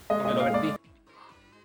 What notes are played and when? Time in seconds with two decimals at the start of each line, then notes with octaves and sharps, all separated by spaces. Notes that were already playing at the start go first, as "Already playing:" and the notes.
0.10 G#3 D#5
0.25 A#2 D#5
0.40 F5
0.50 G#3 D5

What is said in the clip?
Y me lo perdí.